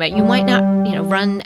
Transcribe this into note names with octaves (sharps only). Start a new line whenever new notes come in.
G3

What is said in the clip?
about. You might not you know run